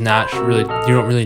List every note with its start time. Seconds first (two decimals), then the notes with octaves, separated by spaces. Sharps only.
0.10 C5 B5
0.32 C3 F#4 A#4 E6
0.69 A4 D#5 F6